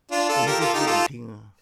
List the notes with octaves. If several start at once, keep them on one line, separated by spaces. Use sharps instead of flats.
D4 F4
F4 A4
G4 A#4
F4 A4
D#4 G4
F4 A4